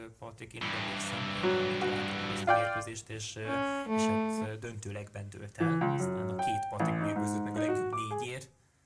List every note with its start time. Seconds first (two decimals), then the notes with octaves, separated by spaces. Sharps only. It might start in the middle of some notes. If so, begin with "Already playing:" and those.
0.62 G2 E3
1.43 F#3
1.81 F#4
2.47 F4 D5 G5
3.46 C#4
3.89 A3
5.60 E3
5.81 C#2
5.99 F#2
6.39 G5
6.80 A1
7.01 D#4
7.16 G#2
7.56 D#4
7.68 F#4
7.93 D6
8.11 G#4